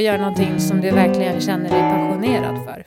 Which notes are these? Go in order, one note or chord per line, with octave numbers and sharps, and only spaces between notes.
G#4
D#3 F#3
G3 B3 C5
D#3
E3 D4 D#4 F#4 C#5 D5
B2 G#4